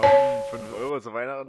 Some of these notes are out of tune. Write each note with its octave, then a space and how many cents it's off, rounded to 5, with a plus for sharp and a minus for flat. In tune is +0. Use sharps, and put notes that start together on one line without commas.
C#5 +0 A5 -45